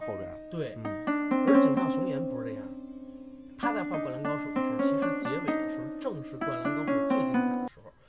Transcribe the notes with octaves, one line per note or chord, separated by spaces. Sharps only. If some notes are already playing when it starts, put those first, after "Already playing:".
Already playing: D#4
D#4
D4
C4
C#4
C4
C4
D4
D#4
D4
C4
C#4
D4
D4
D#4
E4
D4
C#4
C4
B3